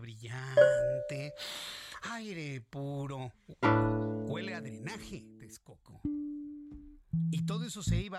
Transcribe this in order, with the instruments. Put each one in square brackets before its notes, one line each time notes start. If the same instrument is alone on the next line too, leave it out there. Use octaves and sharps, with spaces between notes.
[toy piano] C5 D5
[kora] A2 D4 B4 F5
[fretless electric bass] D4
E3
A1